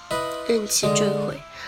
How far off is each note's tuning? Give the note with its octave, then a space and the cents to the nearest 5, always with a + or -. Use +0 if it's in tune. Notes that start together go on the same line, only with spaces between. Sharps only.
E4 +0 B4 +0 D#5 +0
D3 +0 G#3 +0 D#5 +0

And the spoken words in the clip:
任其坠毁。